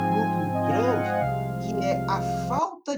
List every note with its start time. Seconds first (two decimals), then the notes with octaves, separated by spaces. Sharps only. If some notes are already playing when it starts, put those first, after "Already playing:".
Already playing: G#2 F3 C4 G#5
0.11 G#5
0.54 D#5
0.65 D#5
0.70 F5
0.87 F#5
1.04 F#5
1.20 C2 C3 F3 G#3 F5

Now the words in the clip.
muito grande, que é a falta